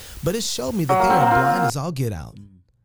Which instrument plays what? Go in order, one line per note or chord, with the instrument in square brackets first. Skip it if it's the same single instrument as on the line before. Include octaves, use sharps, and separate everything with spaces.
[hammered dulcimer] F#3
A#3
C4
A#3
F4